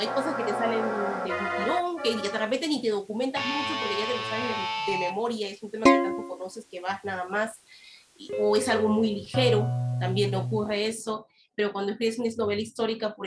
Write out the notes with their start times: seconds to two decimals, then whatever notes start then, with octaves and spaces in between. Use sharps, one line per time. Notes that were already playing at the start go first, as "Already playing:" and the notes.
0.04 B2 F#3 A3 A#3 C4 C#4
1.28 F#2 F4 B4 D#5 F5
1.97 C#4 D5
3.37 A4 C#5
5.85 C#4 F4 C6
8.29 G#4 C5
9.34 B2 C#5 D#5 F#5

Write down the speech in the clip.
Hay cosas que te salen de un tirón, que de repente ni te documentas mucho porque ya te lo sabes de, de memoria, es un tema que tanto conoces que vas nada más, o es algo muy ligero, también ocurre eso pero cuando escribes una novela histórica, por